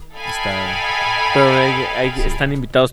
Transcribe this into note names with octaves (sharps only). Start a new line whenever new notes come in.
A4 D#5 F5 G5 G#5 B5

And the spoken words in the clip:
está... Pero hay- hay- Sí. están invitados